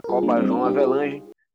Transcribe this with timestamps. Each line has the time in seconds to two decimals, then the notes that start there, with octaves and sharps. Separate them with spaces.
0.04 A#4
0.09 G3 F4 G#4
0.23 A#3 D4
0.37 G3 C4 D#4
0.50 D4 F4
0.64 G3 D#4 G4
0.79 F4 G#4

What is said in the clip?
Copa João Avelange,